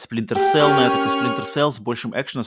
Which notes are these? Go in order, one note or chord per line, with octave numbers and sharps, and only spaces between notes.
G4
C#4 G4 A#4 F6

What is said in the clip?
Splinter Cell, на такой Splinter Cell с большим экшеном.